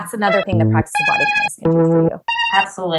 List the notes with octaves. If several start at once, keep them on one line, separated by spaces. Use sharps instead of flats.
E5
A2
G#5
E3
A#5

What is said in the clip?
that's another thing the practice of body kindness can do for you. Absolutely.